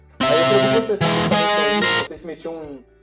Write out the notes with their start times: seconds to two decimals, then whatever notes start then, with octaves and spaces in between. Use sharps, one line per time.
0.21 C4 E5
1.01 E3 G#3
1.32 G#3 D#5
1.82 A#4 C5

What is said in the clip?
Aí eu queria ouvir de vocês, assim, vocês também tinham isso, vocês se metiam em